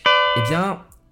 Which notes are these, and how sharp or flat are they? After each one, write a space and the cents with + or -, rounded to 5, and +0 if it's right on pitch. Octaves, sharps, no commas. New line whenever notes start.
B4 +40 D5 +0